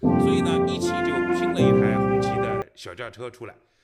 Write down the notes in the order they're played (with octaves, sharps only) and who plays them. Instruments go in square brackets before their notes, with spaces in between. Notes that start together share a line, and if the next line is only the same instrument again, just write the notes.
[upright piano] G1 F2 C3 F3 A#3 [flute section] G4
[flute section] F4
[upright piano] C2 A#2 G3 C4 [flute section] G4